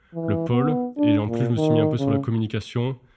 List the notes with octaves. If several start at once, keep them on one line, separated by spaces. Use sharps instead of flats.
E3
B3
D4
A#2
D#3
C#3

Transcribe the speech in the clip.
le pôle. Et en plus je me suis mis un peu sur la communication,